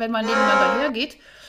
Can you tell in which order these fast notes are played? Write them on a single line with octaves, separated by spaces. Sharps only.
A#3 C4 C#4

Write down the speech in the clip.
wenn man nebeneinander hergeht